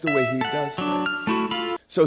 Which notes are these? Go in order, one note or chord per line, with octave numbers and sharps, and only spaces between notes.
E5
A4 F#5
F#3 D4
F6
A3 E4 F#4
F4 A4 F5 B5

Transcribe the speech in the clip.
the way he does things. So